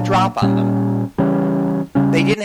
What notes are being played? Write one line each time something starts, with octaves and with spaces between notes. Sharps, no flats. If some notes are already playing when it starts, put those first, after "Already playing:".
Already playing: A#2 F#3 A#3 D4
A#2 G3 C#4
C#3 E3 G3 C#4
C#3 G3 C#4